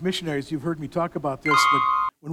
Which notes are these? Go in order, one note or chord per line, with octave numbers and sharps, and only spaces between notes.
C6 C#6 D#6 F6 C7